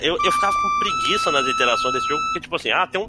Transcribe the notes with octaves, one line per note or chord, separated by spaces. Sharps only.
D6
E6